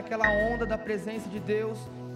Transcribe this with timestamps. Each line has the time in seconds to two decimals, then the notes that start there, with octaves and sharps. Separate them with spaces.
0.24 G1 A#6